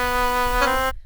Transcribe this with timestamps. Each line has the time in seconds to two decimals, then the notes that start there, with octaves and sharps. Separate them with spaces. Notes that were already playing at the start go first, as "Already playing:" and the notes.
Already playing: B3
0.61 C#4
0.66 C4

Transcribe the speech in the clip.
pour les refus.